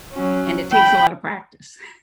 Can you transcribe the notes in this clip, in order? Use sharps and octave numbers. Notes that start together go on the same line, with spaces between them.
F#3 C#4
G5 B5